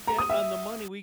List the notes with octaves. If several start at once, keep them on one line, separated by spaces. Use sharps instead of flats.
A#5
D#6
E5